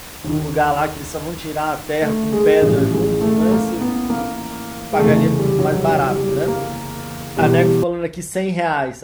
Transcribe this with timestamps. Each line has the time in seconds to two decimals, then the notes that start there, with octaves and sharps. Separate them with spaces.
0.24 D#2
0.29 D#3
2.02 A3
2.33 G#3
2.62 A1 A2 F3 G3
2.92 G#3
3.21 A3
3.40 A3
3.51 A#3
3.80 B3
4.10 A#3
4.92 G#3
4.99 F1 E2 C#3 A3
5.39 G3
5.59 F#3
5.74 G3
5.89 F#3
6.03 G3
6.18 G3
6.48 A#3
7.37 E2 B2 G3
7.57 G3